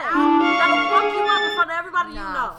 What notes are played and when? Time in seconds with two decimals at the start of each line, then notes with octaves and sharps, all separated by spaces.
0.11 D4 E4
0.42 F5 C#6
0.91 G#4 G#5
1.25 A6